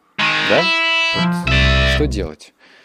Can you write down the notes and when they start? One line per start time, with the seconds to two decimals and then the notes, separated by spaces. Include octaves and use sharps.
0.19 D#3 G#3
0.58 E4
1.15 F3
1.48 C2 D5 E5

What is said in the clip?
Да? Вот что делать?